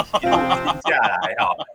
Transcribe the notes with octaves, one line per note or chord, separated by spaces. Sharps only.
C3 F3 C4 F4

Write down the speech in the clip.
一路听下来哈，